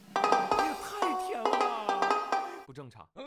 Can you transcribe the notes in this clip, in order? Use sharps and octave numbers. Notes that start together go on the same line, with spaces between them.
G4
G#4
G4
G#4
G4
F#4
G#4
G4
G#4
G4
G4
G#4
G4